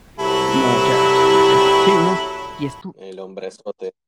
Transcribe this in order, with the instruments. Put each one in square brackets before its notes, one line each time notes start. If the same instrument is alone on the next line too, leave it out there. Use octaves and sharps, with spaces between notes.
[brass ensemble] C2 G4 [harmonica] F#3 E4 A4